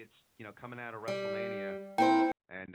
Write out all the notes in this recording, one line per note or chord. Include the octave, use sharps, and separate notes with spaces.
G3
A#3 C4 E4 C5 G5